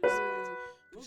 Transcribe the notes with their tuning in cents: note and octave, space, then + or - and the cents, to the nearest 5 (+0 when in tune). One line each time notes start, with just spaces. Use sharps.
F#4 +0 B4 +0